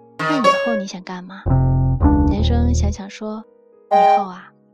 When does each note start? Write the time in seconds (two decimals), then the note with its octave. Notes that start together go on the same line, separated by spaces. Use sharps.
0.19 D#3
0.44 C#5
1.46 F1 C3
2.00 E1 C#2 D4
2.38 D#1
3.91 G#3 G5